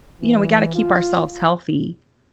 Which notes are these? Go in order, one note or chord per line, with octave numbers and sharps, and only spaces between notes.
E3
F4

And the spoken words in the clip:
you know we got to keep ourselves healthy